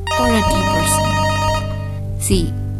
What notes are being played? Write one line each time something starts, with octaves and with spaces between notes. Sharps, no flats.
D#5 A#5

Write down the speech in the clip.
or a tea person? See,